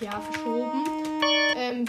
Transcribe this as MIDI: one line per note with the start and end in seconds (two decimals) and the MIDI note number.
0.18 1.57 63
1.22 1.53 74
1.22 1.53 85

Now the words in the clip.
Jahr verschoben. Ähm,